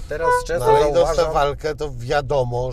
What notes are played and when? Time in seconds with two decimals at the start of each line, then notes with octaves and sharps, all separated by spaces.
0.24 B4
0.66 A4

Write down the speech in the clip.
teraz No, często ale idąc na zauważam... walkę, to wiadomo,